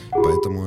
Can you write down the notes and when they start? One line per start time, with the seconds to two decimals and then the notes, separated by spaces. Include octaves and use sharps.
0.13 F#5
0.15 G#4
0.18 F4
0.20 G4
0.23 B5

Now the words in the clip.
Поэтому